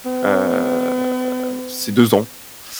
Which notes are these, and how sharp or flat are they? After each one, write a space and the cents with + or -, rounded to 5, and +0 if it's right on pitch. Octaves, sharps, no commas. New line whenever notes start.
B3 +45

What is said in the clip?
euh, ces deux ans.